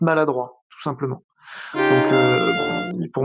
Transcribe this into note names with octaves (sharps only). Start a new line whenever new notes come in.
C#3 D#4 F4 G4
F5
D#2 A#2 D3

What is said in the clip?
maladroits, tout simplement. Donc euh, pour